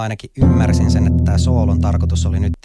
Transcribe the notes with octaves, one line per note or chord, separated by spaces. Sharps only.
E2 B2 F3 C4